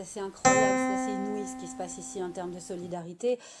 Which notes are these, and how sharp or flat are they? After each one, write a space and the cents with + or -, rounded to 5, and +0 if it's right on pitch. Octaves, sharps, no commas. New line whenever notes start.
C4 -25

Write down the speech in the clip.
assez incroyable, c'est assez inouï ce qui se passe ici en termes de solidarité.